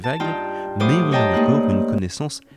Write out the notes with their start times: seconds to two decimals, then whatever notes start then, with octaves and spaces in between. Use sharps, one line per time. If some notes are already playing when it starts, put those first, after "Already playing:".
0.04 A5
0.20 G2 D#4 F4 G5
0.80 A2 F#3 G4 C5 D6 D#6
1.11 C5 C#5 D#5 G5 A5 A#5
1.33 G2 A3 A#3 D#4 F#6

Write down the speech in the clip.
vagues, mais on a encore une connaissance